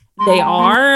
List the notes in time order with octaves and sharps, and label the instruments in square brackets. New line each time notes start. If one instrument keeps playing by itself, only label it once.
[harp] G#3 [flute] C6
[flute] A#5
G5
G#5
[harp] A#3 [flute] C6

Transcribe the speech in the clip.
they are.